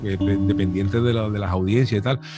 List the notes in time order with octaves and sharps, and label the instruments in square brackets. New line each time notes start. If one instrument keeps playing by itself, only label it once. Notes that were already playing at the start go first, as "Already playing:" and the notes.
[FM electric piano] F#2 D4